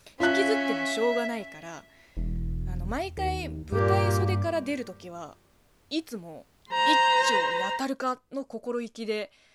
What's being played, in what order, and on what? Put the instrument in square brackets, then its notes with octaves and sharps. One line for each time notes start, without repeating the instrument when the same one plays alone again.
[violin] C#4 [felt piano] F4 F#6 [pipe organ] E5
[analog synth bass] E1
D#2
[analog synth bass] G2 [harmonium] A#2 A#3 G4
[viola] C5 A#5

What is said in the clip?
引きずってもしょうがないからあの毎回舞台袖から出る時はいつも一丁やたるかの心意気で